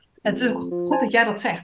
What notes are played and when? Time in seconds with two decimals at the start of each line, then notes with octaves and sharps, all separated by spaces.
0.24 F2
0.71 F3
0.92 C5 G#5 A5